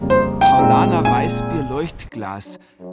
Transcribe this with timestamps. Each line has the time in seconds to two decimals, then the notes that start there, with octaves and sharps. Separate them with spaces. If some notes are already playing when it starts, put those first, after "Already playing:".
Already playing: F2 C#3 G3 A#3
0.10 C5
0.41 G5
0.57 A#2 G#3 C4 D#4
1.05 G#5